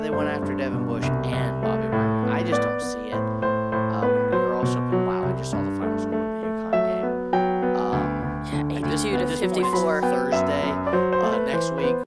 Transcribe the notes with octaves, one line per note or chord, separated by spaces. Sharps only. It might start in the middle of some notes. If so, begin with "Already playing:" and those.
Already playing: A3
G2 C5
G2
B2
C2
C2
A3
A2
B3
B3 D5
B3
A2 C5
A2 C5
A2 C5
B3 B4
F#3 C5
B2
F#3
C2
G2
A3
A3
A3
F#3 E5
B3
F#3 G5
B3
D2
D2
D3
D2
B3
F#3
C6
F#3 B5
B3 G5
F#2 E5
F#2
D5
F#3 C5
C5
A3
B4
E3 C5
B4
B3 C5